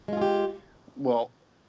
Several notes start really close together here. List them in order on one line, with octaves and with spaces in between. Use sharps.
G#3 F4 G#4 G4